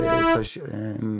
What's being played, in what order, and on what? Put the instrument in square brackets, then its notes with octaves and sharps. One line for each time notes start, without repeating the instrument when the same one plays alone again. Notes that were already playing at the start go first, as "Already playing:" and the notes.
Already playing: [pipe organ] E4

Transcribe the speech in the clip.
coś